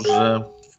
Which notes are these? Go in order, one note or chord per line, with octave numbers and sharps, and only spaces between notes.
G#4 F#5 G5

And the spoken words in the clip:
że w